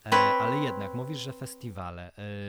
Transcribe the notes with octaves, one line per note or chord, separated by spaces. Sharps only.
C4 B4 C#5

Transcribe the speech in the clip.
e, ale jednak mówisz, że festiwale, e,